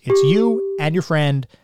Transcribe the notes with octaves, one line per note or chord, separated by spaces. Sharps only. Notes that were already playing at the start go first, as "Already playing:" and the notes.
G4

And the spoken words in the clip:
It's you and your friend